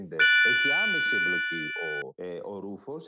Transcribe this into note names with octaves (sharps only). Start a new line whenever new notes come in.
F#6 A6 D7 F#7